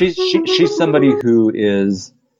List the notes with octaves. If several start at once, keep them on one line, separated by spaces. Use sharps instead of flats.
F#4
E4
F#4
G#4
E4
G#4
F#4
G#4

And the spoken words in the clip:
She's she, she's somebody who is